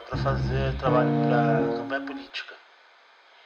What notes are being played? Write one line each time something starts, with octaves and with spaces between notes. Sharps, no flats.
C2 C#3
A#2 D3 D4
C#4